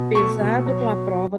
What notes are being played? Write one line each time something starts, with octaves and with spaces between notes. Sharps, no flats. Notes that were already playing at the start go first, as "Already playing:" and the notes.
Already playing: B2
A3 C#6
B2
F#3